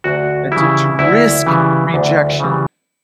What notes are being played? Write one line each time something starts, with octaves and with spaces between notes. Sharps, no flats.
D2 F#4
C#3 E3 G3 E4
D2 E4
C#3 E3 G3
D2
C#3 E3 G3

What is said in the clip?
and to, to risk rejection